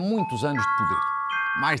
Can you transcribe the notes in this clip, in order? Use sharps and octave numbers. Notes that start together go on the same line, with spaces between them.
A5
C#6 F6 G#6 B6
D6
G6 C7 D#7 G7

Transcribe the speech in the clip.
muitos anos de poder, mais